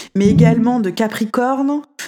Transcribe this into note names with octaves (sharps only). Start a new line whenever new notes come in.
G3
C#4
E3
B3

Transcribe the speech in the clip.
mais également de capricorne,